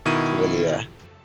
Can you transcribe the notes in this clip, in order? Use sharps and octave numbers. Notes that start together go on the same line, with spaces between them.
B2 D#3 E4 D#7